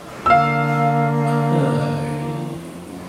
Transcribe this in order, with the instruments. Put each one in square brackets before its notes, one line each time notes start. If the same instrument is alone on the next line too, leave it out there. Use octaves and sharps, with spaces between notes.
[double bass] D3 A#3 [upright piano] F5 E6